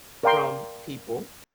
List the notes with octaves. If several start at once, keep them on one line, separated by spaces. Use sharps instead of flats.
A#4 D5 F5 G5 A#5 C6